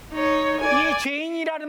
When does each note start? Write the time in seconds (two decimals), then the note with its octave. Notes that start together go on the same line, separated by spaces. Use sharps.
0.12 D#4 C#5
0.60 D5 G#5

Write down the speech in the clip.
이 죄인이라는